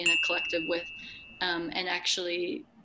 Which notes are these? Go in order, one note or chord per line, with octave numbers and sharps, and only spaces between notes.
E7 F7